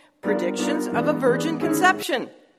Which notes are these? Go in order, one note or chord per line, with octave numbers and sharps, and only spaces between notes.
G3 B3 D4 F4 A#4
G3 B3 D4 F4 A#4
E3 G#3 B3 D4
E3 G#3 B3 D4
D#3 G#3 C#4 E4 G#4